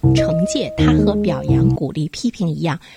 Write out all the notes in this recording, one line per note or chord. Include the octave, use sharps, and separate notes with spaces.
C2
D#5
D#2
G#3
C5
C2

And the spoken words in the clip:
惩戒它和表扬、鼓励、批评一样，